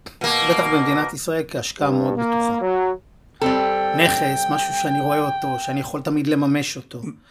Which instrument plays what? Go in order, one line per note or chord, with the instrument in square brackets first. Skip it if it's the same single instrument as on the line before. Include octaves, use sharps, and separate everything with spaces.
[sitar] B2 A#3
[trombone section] G2
A#3
F#3
[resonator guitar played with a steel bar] G3 C4 A4 [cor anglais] G5